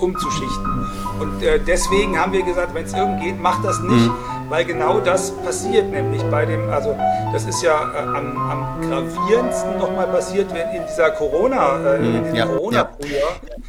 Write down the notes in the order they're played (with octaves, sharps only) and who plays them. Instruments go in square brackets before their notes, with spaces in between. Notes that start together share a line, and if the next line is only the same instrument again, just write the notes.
[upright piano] D#6
[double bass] G2 [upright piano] C6
[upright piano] D#6
[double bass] G2 [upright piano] B5
[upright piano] B5
[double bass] F#2 [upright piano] C6
[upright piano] B5
[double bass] F#2
[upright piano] A5
[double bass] G2
[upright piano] F#5
A5
[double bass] A2 [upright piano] C6
[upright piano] D#6
[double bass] B2 [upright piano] C6
[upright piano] B5
[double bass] C3 [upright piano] A5
[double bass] B2 [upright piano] F#4
[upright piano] G4
[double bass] F#2 [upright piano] G4
[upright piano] F#4
[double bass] G2 [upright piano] F#4
[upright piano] G4
[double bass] A2 [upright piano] G4
[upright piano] B4
C5
[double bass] G2 [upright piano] E5
[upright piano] E5
F#5
[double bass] A2
[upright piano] A5
[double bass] B2 [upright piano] B5
[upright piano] D#6
[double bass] B2
[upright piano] D#6
[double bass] C3 [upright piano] C6
[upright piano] A5
[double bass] E3
[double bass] F#3 [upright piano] C6
[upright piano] D#5
E5
D#5
E5
E5
D#5
D#5
C5
[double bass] E3 [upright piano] B4
[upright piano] A4
D#5
C5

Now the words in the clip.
umzuschichten. Und äh, deswegen haben wir gesagt, wenn es irgend geht, macht das nicht, mhm. Weil genau das passiert nämlich bei dem, also das ist ja äh, am, am gravierendsten nochmal passiert, wenn in dieser Corona, äh, in hm, diesem ja, Corona-Frühjahr, ja.